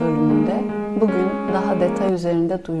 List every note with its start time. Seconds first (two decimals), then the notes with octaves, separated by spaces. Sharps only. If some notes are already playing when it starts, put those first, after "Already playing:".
Already playing: A#3
0.30 G#3
0.69 G#3
1.08 C#4
1.48 G#3
1.87 A#3